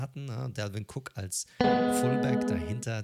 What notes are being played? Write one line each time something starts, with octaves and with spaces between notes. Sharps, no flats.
G#3 B3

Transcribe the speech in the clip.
hatten. Ne? Delvin Cook als Fullback, dahinter